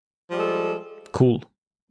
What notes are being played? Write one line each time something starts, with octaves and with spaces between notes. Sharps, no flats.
F3 G3 G#3 A4